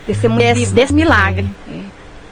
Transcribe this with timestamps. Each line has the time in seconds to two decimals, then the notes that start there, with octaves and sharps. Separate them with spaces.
0.13 G#2
0.25 A#2
0.39 A2
0.51 G#2
0.64 G2
0.90 F2
1.08 F2
1.28 F#2